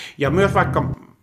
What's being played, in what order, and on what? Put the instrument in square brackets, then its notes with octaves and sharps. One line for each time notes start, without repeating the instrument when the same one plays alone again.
[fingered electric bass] F#1 E2 C3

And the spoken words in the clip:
ja myös vaikka